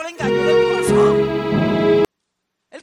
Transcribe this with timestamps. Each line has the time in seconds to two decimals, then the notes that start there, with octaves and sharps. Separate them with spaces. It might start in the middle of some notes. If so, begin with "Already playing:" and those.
0.20 C#2 C#3 F#3 B3 F#4 A#4
0.86 C#2 C#3 F#3 B3 E4 G#4
1.52 A#1 G#2 D#3 F#3